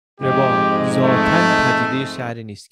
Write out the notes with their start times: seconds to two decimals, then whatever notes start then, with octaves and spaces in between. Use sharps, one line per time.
0.20 F2 G#2 G#3 G4
1.03 A3